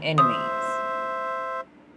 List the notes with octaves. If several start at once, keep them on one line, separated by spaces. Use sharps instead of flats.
C5 E5 D#6